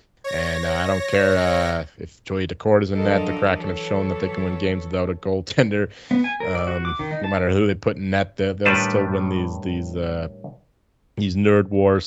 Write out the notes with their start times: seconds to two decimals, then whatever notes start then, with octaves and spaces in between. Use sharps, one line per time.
0.24 C#5 A#6
2.94 F3 F#3 D4 A4 A#4 D#5
3.57 E3 F#3 A4 C#5
6.11 B3
6.24 G#5
6.40 A#4
6.55 D5
6.67 F#4
6.85 D6
6.99 D#3
7.11 D#4
7.24 A5
8.65 A2 D#3 G3 D4 B4 A5